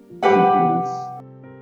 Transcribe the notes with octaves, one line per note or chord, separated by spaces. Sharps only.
G4 B4 F#5